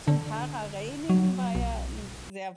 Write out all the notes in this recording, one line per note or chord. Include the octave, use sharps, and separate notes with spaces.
D3
F#3
B1